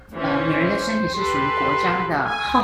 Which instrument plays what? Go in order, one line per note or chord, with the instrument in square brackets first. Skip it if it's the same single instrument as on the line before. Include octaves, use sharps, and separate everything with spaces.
[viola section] E3 C#4 [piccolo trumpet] C5
[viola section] G4 A4 B4 [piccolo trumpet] C6
[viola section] G#5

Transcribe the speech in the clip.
呃，女人的身体是属于国家的，